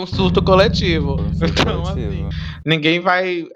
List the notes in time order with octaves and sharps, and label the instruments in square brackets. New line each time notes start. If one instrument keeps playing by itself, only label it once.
[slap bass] D#1 C2 F2 F3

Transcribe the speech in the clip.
um surto coletivo. Um surto Então, coletivo. assim, ninguém vai.